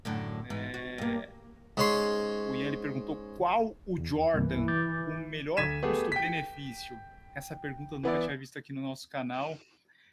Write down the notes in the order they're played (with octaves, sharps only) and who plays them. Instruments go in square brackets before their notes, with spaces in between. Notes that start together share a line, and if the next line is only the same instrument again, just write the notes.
[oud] F#2 A2 D3
G#2 E3
F#4
G2 A#3
[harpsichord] G#2 C#4 C6
[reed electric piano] E2
[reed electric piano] C2 G2 A#3 [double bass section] E3
[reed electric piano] D6 G6 A6
[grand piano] D2 G#6 B6 D#7 E7
A3 B3 G4 G#4
G5 B6
E3 B3 E4 D5